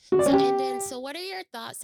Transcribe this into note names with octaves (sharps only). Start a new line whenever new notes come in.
F#4
D5
C#4
G4